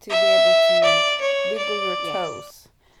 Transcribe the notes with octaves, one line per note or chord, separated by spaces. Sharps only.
E5
D5
C#5
D5